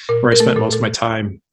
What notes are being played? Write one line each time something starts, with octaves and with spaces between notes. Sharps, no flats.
A#2 A#4
A#2
A#4
A3 A4
A#2 A4
A#2 A4